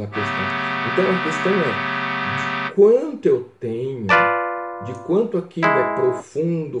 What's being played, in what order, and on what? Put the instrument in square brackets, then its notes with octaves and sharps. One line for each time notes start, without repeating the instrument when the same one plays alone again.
[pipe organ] C#3 F#3 A3 B3 G4
[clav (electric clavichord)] F4 B4 D5 A5
G#3 E4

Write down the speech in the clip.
a questão. Então a questão é de quanto eu tenho, de quanto aquilo é profundo,